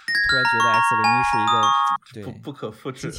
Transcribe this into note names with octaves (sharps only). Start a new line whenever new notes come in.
A#6
G#6
F6
A#5
C#6
A#5
G#5
A#5
D#6
C#6